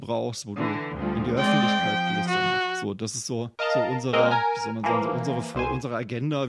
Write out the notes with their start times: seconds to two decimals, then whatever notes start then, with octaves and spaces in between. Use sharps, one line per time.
0.56 D3 E3
0.95 D2 F3 G3
1.37 G#3 C4 D5 G5
1.80 F3
2.28 F#4
3.59 A#4 D#5 F5 A5 A#5
4.13 G#3 A#3 C4 A#4 D#5
4.31 A#4 G#5 A#5
4.84 E3 F3 A#3
5.55 C2 C5 G#5